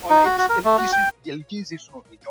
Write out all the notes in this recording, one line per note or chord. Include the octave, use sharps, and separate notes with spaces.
D#4
F#4
F#4
A#4
A3
F#4
G5